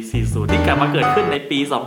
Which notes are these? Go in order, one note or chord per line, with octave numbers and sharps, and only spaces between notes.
A#1
G1
E2 D#3 D4
D3
G1 F#5 D#6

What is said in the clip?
40 ที่กลับมาเกิดขึ้นในปี